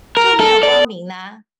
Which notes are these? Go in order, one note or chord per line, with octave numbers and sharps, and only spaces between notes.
A#4
A4
D5